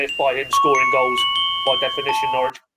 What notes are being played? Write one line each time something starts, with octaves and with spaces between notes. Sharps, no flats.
F7
C#6
C#7
F#7
G7
G7
A5